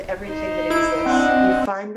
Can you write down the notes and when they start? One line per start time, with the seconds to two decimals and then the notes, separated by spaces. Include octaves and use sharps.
0.25 D#4 C5
0.70 E4 D7
1.06 C4 D4 D#5 F#5